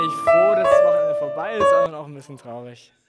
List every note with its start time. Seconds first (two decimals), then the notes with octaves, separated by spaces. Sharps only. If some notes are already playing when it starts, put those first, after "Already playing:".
Already playing: D6
0.27 E5
0.64 C#5
0.71 D5
1.60 C#5